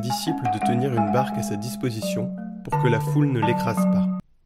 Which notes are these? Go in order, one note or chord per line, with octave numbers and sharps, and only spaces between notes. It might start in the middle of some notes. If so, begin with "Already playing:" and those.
Already playing: G#3
G#5
C#4 F#5
F#5
G#3 F#5
G#3 G#5
F#5
G#5
G#3
G#3
F#3
A3
D3 A5
D3
F#3 A5
F#3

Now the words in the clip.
disciples de tenir une barque à sa disposition pour que la foule ne l'écrase pas,